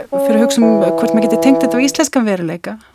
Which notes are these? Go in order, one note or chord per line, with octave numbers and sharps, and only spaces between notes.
C#4
E3